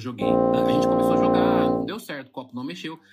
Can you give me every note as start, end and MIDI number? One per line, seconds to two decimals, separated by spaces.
0.21 1.91 34
0.21 1.82 60